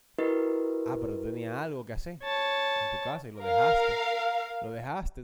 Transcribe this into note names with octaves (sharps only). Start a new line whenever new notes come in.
E4 F#4 G4 A#4 B4 D#5
C#5 A5
A#4 F5